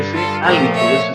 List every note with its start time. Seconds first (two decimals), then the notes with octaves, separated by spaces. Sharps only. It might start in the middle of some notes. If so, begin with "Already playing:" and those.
Already playing: G2 D3 G3
0.14 F4 A4
0.44 A#2 F3 A3 G4 A#4
0.74 C#5 E5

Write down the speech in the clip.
ese hálito, de ese